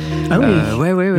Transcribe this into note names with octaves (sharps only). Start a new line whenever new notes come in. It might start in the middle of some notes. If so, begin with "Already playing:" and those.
Already playing: D#2 D#3
F4
D4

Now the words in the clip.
Ah oui. Euh, ouais, ouais, ouais.